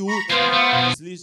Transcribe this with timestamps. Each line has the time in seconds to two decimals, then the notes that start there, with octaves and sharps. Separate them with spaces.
0.08 A#5 B5 C#6
0.30 G#3 B3 C4 F4 C5
0.53 A3
0.73 B1